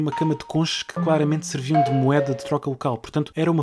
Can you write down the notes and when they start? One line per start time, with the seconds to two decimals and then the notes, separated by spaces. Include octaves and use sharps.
0.12 A#5
0.96 F3
1.74 F5
1.86 A4
2.17 C#5